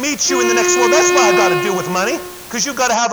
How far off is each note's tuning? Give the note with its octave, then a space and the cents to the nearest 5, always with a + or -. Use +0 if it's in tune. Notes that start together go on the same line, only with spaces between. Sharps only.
F4 +40